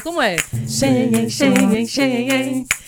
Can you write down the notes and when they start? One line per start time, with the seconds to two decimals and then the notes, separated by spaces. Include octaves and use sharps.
0.53 A#2 C#3 A3
1.43 G3